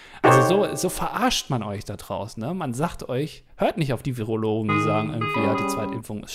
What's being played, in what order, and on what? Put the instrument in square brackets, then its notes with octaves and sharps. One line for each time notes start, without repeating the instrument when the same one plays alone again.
[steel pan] D#4 F#4 G4 A4 C5 C#5
[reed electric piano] D#3 [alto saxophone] G#4
[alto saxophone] G#4
[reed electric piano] G3 C#4 B5
[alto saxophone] G#4